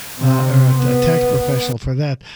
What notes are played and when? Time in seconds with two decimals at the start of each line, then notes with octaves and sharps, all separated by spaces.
0.19 C3
0.76 B3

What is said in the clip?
uh, or a, a, tax professional for that.